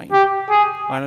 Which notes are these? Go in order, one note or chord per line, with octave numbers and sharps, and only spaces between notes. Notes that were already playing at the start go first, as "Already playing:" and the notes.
G4
G#4